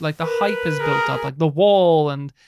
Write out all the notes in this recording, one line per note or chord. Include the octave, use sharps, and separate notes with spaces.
A#4 B4
G#4 A#4